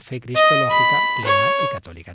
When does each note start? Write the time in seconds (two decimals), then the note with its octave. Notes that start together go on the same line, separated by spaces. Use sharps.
0.35 D#5
0.70 B5
1.25 C#5